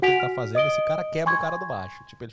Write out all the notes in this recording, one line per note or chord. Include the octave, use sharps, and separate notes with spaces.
F#4 F#5 G#5 B6 D7 F7
F6
D#5 D#6 D7 G7
G#5 C6 C#6 G#6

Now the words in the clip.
o que ele tá fazendo, esse cara quebra o cara do baixo. Tipo, ele